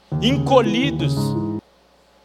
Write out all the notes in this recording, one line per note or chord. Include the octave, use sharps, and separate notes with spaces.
D#2
C#3
B3
E3
D#2
C#3
G#2
E3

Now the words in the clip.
encolhidos,